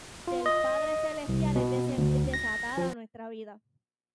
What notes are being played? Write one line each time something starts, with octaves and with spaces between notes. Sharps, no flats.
F4
D#5
C2
B2
D2
A#6
F3